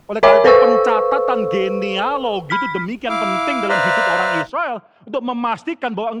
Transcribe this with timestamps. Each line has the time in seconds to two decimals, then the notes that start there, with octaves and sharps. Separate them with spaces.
0.23 A#4 C#5 E5 G#5 B5 D6
0.44 A4 B4 C5 F5 C#6 E6
2.50 B5 F6 B6
3.09 E4 F5 D6
3.69 B4 C5 D5 E5 F5 A#5